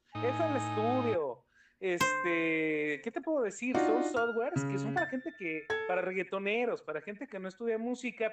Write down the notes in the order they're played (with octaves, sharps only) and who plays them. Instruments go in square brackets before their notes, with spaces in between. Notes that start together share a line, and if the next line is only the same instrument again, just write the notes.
[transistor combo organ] A2 D#4 [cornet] G#5
[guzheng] C5
[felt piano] D4 D#4 F4 F#4
F6
C#3
A6
A4 G#6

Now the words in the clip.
FL Studio, este, ¿qué te puedo decir? Son softwares que son para gente que, para reggaetoneros, para gente que no estudia música,